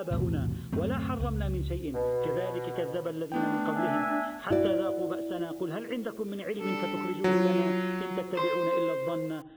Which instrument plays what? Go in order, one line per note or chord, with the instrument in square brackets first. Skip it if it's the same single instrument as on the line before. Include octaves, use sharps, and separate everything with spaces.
[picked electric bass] B1 E2 A2 C3
D1 F#2 A3 C4
C#2
[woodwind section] B2
[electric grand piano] A3 B3 G5 [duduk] D4
[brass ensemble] E5 G#5
[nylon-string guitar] E4 F#4 D5
[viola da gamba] G3 D4 A4
[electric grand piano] F#3 [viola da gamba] F4
[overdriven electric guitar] C5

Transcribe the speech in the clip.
آباؤنا ولا حرمنا من شيء. كذلك كذب الذين من قبلهم. حتى ذاقوا بأسنا. قل هل عندكم من علم فتخرجوه لنا إن تتبعون إلا الظن